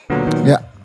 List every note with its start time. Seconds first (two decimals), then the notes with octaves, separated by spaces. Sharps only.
0.10 A#2 D3 F#3 B3
0.27 D#3